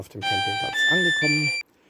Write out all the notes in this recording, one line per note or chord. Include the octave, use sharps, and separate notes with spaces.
G5
A6
D7